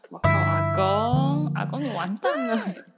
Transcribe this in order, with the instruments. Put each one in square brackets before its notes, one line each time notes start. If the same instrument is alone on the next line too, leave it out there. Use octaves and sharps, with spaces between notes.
[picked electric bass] G2 D3 F3 [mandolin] E4 E5
[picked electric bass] D3 F3 A#3